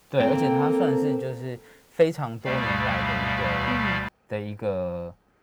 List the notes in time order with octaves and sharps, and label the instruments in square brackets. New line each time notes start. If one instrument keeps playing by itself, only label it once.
[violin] A#3 [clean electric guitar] C4 [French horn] A4 [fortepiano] G5
[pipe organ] D2 B2 G3 A3 D5 F5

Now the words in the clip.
对，而且它算是就是非常多年来的一个、嗯，的一个